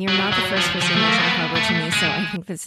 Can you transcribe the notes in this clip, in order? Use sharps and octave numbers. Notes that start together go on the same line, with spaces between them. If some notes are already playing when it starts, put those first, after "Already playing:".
F#3
F#3
F3
F3
A3
A#3
B3
A3
G#3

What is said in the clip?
You're not the first person to mention a harbor to me, so I think this